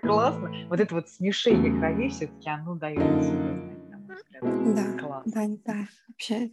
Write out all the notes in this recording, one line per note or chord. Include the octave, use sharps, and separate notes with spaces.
A2 E3 A3
E2 C#3 F#3 A3
F#2 D3 F3 A#3 D#4
B2 G#3 C4 E4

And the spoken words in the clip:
классно. Вот это вот смешение крови все-таки, оно дает себе знать, на мой взгляд. Да, классно. да, да. Вообще